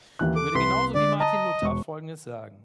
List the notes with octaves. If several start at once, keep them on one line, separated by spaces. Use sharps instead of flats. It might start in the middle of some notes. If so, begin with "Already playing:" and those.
D#2 E3 F#6
A4 D6
C2 B4 C6 B6
D3 D5
D#5 A5 A#5
E1 C#6